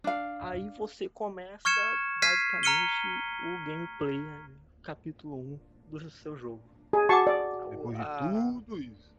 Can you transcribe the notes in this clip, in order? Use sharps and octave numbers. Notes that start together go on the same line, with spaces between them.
D4 F5
C#6 F6 G#6 C#7 E7
F6 G#6 B6 C7 D#7
A#5 F6 C#7 D#7 G7
G#4
F#4 F#5 A5 C#6 D6
D5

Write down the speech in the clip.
aí você começa basicamente o gameplay, né, capítulo 1 do seu jogo. O- Depois de a- tudo isso.